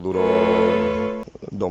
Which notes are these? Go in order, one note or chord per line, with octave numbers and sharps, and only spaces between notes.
A3 F4 A4 B4 C#5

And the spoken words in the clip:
duró dos